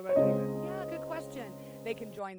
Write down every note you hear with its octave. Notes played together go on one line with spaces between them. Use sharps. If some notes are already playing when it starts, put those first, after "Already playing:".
C#5
C#2 C#3 G#3 C4 D#5